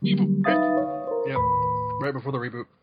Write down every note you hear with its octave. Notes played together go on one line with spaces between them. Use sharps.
D3 F#3 G3 A#3
D#4 B4 E5 F5 D#6 A6
C#5
A#4 C5
D#2 A2 B4 B5